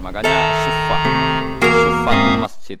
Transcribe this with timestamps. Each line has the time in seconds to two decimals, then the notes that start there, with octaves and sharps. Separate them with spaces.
0.24 D#3 A4 E5 A#5
1.05 C3 A3
1.62 E2 A#3 F#4 G#4 A#4
2.11 G#2 C4 C#4 E5 F5 D#6